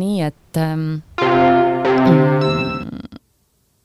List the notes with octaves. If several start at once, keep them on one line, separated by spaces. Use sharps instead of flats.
C3 F4
C3
E6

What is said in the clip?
nii, et ähm, mm,